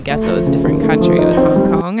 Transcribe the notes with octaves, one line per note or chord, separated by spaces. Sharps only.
A3
F3
C#3
D#2
A3
F3
D#4
C4
G3